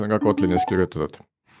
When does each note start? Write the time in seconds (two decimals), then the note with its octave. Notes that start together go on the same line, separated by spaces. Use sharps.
0.21 D4
0.37 D4
0.56 F#5
0.68 A5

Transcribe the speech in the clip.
on ka Kotlinis kirjutatud.